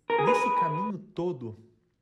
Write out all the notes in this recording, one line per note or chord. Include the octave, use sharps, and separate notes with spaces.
A#4
G#4
B4